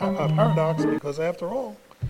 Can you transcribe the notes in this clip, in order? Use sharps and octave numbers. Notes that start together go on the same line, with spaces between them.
G3 C#5 B5
D#3 F#7
A#5
A#3 D4 D#4 G#4 A4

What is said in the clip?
a paradox because after all,